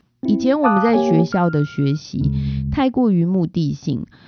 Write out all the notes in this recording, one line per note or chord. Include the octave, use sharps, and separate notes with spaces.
C4 E4
F5 A5 D6 D#6 F#6
A#3 G4 C#5 G#5
F6
D2 C#3 G#3